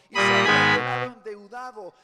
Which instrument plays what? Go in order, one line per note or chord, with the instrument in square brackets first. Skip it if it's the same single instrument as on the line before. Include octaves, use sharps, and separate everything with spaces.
[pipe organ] A#2 G3 A#3 B5 D#6
G#2 D#3 G#3 B3 G#5 B5
B2